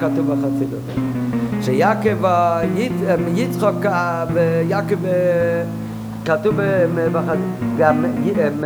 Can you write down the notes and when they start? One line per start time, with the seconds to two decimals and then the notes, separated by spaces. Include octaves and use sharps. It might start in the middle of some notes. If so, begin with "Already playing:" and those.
Already playing: B2 C#4
0.97 B2 C4
1.15 B3
1.33 A#3
1.52 G#3
2.08 A2
2.63 F#3
2.90 F3
3.18 B2 F3
4.29 A#2 E3
5.40 A2
6.50 B2 D#3
6.78 E3
7.06 F3
7.33 F#3
7.61 A2 A#3
7.90 B3
8.17 A#3
8.35 G#3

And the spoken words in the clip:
כתוב בחסידות. שיעקב, ה- יצ- אמ, יצחק ה- ויעקב, אה, כתוב בחסידות, גם